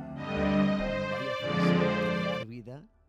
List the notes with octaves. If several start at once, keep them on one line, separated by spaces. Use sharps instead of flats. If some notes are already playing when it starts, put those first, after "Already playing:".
G2 D3 G3 D#5
D#5
C5
D5
F2 D3 F3 G#3 D5
C5
D5